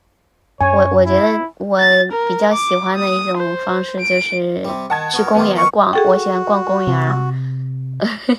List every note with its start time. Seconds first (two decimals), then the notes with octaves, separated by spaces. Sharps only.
0.61 F#2 C#4 D4 C#5 G#5
1.05 E4
1.79 A6
2.12 A#4
2.53 D6
2.96 D#6
3.37 C5
4.00 D7
4.65 C3 G3
4.90 D#3 F#5 A5 G#6
5.14 B3 F#4 A#4
5.35 D#3 G3 B3 F4
5.56 D#3 A#4 C#6
5.93 F#4 G#4 A4 G5
6.87 C3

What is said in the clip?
我我觉得我比较喜欢的一种方式就是去公园逛，我喜欢逛公园儿。啊